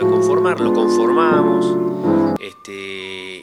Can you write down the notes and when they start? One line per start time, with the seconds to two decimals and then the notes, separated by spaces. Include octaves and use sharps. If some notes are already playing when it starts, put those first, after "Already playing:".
Already playing: A2 F3 G#3 F#4
0.59 G#3 B3 D4 F4
1.31 C#3 F#3 A3 D4
2.03 G2 E3 G#3 C4 E4 F4